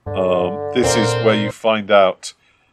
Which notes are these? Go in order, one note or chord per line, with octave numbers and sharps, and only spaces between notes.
G2 D3
A#2 C4 A#4 D5 F5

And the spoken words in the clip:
Um, this is where you find out,